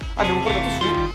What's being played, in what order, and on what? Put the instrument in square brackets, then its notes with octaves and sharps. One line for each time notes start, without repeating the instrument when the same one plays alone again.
[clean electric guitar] C3 G#4 [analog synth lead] A5
[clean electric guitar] C3 E3 A3 [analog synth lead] F5
[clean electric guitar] D#3 G3 C6 [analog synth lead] F4